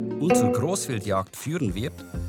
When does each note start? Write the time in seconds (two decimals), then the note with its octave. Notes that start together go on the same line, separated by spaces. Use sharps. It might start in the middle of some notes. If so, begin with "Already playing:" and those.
Already playing: A#2 F#3 A3 C4
0.30 B3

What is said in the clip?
und zur Großwildjagd führen wird,